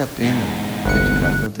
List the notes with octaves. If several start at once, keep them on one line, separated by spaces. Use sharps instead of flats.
E2 G#2
G1 C2 F#6 C#7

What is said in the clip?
a pena dedicar tanta